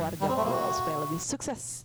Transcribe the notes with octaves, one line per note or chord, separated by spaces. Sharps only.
G3
C4
A3
A#3
F#4